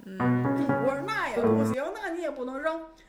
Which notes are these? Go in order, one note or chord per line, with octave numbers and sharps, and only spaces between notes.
B2 B3
C#3 C#4
C#3 C#4
A#3
A2 A3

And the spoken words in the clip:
嗯，我说那也不行，那你也不能扔，